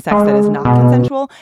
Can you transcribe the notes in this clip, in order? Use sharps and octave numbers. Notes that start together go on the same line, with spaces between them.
G#3
B2